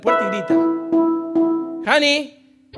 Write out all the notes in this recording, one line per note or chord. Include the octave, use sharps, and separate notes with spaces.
B4 E5
E4
E4
E4